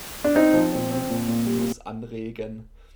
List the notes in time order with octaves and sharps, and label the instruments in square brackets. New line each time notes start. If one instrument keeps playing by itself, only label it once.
[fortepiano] D4
[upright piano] C4 [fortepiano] D#4
[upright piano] F3
C4
C4
A#2
A#2
G3